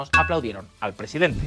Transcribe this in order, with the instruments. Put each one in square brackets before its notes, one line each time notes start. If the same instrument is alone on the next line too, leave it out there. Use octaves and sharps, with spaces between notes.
[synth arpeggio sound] E2 C#6 [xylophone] F#6 G#6 E7